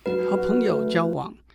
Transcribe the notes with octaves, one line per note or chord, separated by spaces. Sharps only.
F#3 B4
F#4
A3